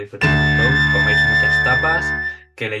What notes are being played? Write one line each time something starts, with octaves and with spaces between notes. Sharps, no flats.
D2 A6 E7